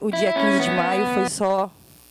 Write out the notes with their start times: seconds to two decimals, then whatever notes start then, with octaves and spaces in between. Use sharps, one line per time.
0.13 E4
0.36 C#4
0.60 B3